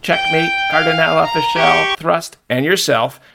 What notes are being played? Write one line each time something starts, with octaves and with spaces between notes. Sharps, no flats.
G5
F5
A#5
G4 C#6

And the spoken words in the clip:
Checkmate, Kardinal Offishall, Thrust, and yourself,